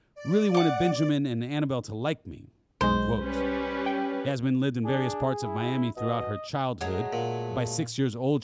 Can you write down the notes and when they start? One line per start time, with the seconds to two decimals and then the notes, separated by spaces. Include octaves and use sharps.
0.15 D5
0.55 F#5 D6
2.81 B1 G#3 C5
3.22 G3 C#4 B4
3.86 G5
4.85 D4 G#4
5.43 E4
5.97 B2 D#5
6.81 F#3 G#3 A3
7.13 A#2